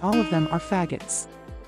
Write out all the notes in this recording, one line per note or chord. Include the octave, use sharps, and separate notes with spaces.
D#4